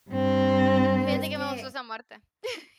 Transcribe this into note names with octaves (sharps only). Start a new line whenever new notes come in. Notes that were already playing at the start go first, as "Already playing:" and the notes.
G2 C4